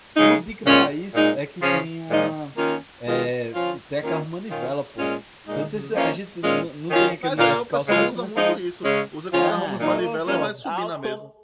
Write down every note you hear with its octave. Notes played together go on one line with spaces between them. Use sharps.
C#3 G#3 D#4
A#2 G#3 C#4 F4
A#2 G#3 D#4
C#3 F3 C#4
A#2 F3 G#3 D#4
D#3 A#3 C#4 F4
D#3 G#3 F4
F3 C#4 F4
D#3 A#3 C#4 F4
D#3 C#4 F4
A#2 G#3 C#4 F4
A#2 G#3 D#4
F3 A#3 C#4 F4
A#2 G#3 C#4 F4
D#3 C#4 F4
A#2 A#3 F4
C#3 G#3 F4
F3 G#3 D#4
C#3 G#3 C#4
F3 C#4 F4
A#2 A#3 D#4
F3 A#3 C#4 F4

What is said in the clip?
Uma dica Né? pra isso é que tem uma. É, tem aquelas manivelas, pô. Eu não sei se a gente não tem aquele Mas é, negócio o de call pessoal center, usa né? muito isso. Usa com Ah, o carro vai manivela e vai subir na mesa.